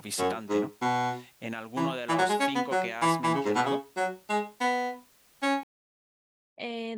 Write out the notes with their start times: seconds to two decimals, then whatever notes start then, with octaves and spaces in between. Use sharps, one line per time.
0.19 F#2
0.50 G#2
0.82 B2
1.77 E3
2.09 E3
2.19 F#3
2.29 G#3
2.40 C#4
2.55 B3
2.72 F#3
3.02 E3
3.24 E3
3.35 C#3
3.45 G#2
3.55 B2
3.66 C#3
3.97 F#3
4.29 G#3
4.61 B3
5.43 C#4